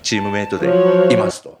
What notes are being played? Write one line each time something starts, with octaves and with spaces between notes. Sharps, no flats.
A5
F3 F#3 C#5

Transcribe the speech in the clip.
チームメイトでいますと。